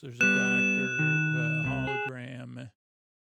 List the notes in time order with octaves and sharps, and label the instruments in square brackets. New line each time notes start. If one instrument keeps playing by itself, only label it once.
[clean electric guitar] G3 B3 [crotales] F#6 E7
[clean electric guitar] D#3
C2 C3
G#4